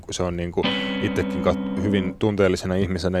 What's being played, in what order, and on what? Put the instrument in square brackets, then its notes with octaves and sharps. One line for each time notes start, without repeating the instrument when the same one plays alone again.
[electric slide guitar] G3 C4 C#4 B4